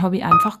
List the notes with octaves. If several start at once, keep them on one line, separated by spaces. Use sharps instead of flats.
D#6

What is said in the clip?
habe ich einfach